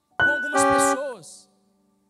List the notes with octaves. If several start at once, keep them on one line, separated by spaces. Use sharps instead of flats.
F#6
C#4 G4